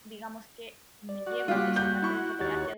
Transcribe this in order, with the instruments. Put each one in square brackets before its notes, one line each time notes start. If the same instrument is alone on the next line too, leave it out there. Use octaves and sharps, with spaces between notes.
[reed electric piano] D5
[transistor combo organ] F#4 [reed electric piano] D5
[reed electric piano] G3 G#3 A#3 [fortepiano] F4 G4
[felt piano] G6
[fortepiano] E4 C#6
[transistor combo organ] D#2 F#4 C#5 [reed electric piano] G4 A6